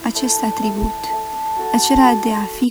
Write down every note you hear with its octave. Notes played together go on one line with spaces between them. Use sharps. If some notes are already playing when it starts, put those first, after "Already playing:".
Already playing: E4
A4 C5 E5
D4
A4 E5
D4
A4 E5
D4
F#4 A4
D4
F#4 A4